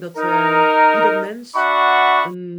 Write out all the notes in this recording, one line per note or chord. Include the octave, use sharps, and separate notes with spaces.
D#4 A#4
D4 F#4 E5 F#5 B5 C#6